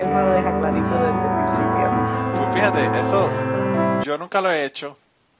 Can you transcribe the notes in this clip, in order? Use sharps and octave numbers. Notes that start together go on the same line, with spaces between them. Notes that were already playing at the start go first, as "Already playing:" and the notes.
Already playing: E2 D3 G3
B3
E2
G3
A2
B3
F#3
E4
A2
B3
A2
C4
F#3
A2
A2
C4
C3
C4
G3
E4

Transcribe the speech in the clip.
Él me lo deja clarito desde el principio. Pues fíjate, eso yo nunca lo he hecho.